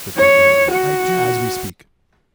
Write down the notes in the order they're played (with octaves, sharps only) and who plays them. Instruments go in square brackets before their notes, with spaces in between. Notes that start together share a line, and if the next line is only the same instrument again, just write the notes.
[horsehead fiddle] C#5
F#4